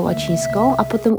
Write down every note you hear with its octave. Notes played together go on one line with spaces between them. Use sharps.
D2 A#3 E5
C2 E5
G#4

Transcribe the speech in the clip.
Łacińską, a potem